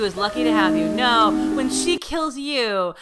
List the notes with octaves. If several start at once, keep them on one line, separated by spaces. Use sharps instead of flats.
G4 D#5
D#4
A3
A3
G4
D#4
C4
G4
G4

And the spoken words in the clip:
was lucky to have you. No, when she kills you,